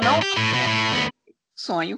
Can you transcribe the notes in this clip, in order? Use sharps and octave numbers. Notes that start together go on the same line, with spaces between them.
G#2
G4
A2
B2
A2
D2 B3